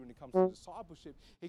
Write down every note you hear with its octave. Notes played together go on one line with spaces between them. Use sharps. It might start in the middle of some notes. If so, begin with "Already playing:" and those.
F#3